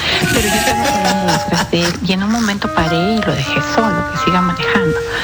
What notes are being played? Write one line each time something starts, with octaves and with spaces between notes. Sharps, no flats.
F4 F#4
F#4 E5 G#5
F#3 D4
D#4
F5
D#5
D4
C4
A#4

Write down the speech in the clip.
Pero yo estaba corriendo detrás de él y en un momento paré y lo dejé solo, que siga manejando.